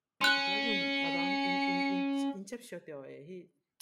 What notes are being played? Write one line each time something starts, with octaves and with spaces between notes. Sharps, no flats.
C#4 C6 F#6 C#7